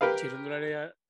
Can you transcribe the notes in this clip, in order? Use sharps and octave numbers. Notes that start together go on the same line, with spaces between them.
G4 A#4 B4 F5